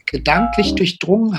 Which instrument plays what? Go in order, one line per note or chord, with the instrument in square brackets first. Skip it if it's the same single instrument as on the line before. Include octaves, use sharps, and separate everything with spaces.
[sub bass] A1
[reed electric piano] F5 G#5 E6
[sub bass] C#2 [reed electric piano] G3 C#4 D#4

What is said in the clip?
gedanklich durchdrungen